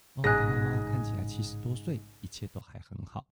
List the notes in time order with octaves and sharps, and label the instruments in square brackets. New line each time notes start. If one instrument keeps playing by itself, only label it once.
[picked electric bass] A1 [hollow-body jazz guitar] G#2 C#3 [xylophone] G#4 F#6 [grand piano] G#5 D#6 A#6